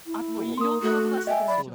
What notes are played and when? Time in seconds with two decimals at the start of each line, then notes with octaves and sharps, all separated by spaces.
0.06 E4
0.58 A#3 C6 D#6
0.82 A3 F#4
1.27 D#5 E5 G5 G#5
1.48 D5 B5